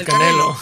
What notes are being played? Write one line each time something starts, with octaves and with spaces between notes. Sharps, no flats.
C6